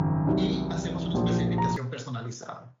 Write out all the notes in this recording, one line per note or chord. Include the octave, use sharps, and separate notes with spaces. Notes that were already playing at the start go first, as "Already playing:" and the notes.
Already playing: G#1 F#2 C#3 F3 A#5
C2 C3 D#3 F#3
A#1 A#2 F3
A#5